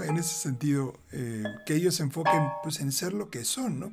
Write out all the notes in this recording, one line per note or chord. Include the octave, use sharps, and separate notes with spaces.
A#4 G#5
D#5
D5 D#5 G5 G#5 A#5 C#6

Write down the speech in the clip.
En ese sentido, eh, que ellos se enfoquen pues, en ser lo que son, ¿no?